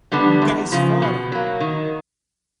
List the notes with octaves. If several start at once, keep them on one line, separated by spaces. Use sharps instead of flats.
D3 G3 B3 D4
E2
C#3 F3
B2
F#3 A#3
D#3